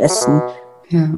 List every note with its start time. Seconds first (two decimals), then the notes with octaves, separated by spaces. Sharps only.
0.04 E2
0.09 F#3
0.15 A3
0.21 B2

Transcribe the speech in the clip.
essen. Ja,